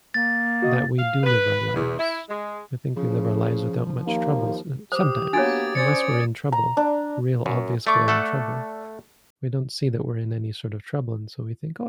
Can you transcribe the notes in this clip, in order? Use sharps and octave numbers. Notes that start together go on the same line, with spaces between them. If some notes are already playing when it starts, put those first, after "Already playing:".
A#3 A6
F#4 D#5 D#6
F5
B4
E2
E4
G#3
C#3 F3
D#2 A#3
G4 C5 D6 D#6
A#3 B3 D4 F#4 C#5 G#6 A6 D7
C#4 C5 D5 G#6 A6 C#7
A#5
D4
F#2
A3 D5 C#6 D6
A3 A4 F#5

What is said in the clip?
that we do live our lives. I think we live our lives without much trouble sometimes, unless we're in trouble, real obvious glaring trouble. We don't see that we're in any sort of trouble, and so we think, oh,